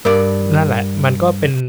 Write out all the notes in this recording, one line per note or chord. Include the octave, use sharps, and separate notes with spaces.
G2 A#4 D5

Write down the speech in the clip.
นั่นแหละ มันก็เป็น